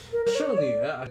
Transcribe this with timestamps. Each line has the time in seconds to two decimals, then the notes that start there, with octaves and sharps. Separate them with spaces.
0.13 A#4
0.26 A#4
0.35 C#5
0.57 D5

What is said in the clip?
圣女，